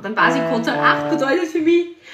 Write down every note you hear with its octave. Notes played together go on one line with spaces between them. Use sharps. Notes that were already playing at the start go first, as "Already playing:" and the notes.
E3
D3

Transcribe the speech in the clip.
Dann weiß ich, Codezahl 8 bedeutet für mich,